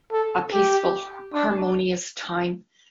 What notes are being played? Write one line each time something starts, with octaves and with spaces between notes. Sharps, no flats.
A4
G4
D4